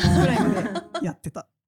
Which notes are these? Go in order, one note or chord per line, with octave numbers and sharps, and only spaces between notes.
F2 D#3 F3 G3
G#3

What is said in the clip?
ぐらいまでやってた。